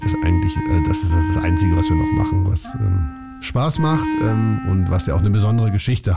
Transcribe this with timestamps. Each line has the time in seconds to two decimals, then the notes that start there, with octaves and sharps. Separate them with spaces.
0.02 D#4
0.55 D#4
1.09 D#4
2.65 A#3
2.68 C4
3.75 D#4
4.02 D#4
4.28 C4
4.81 C4
5.35 A#3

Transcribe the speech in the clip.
das eigentlich äh, das ist das Einzige, was wir noch machen, was ähm, Spaß macht ähm, und was ja auch eine besondere Geschichte